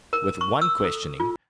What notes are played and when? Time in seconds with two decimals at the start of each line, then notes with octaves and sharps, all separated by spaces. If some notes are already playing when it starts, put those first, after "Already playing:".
0.13 A#4
0.41 C#6
0.61 E6
0.84 A4
1.20 F4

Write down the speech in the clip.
with one questioning,